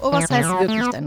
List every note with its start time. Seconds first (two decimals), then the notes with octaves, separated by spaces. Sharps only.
0.12 E3
0.30 C#3
0.43 E3
0.49 F#3
0.68 A3
0.81 B3